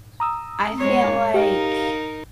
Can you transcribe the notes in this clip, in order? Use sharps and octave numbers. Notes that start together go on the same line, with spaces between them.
A#5 D#6 E6
G#3 C#5
D#4 G4 A#4 F5